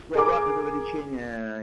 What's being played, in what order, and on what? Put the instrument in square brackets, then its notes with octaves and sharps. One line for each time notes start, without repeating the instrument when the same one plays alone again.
[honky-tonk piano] G#4 A#4 D6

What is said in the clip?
словах этого речения